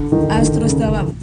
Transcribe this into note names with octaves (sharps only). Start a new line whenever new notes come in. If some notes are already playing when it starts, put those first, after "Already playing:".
Already playing: D3
D#3
D3
C#3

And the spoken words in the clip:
Astro estaba